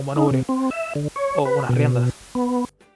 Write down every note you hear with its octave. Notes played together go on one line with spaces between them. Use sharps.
D#4
C3
C4
E5
D3
C#5
B4
B2
B3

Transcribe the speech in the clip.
un manubrio o unas riendas.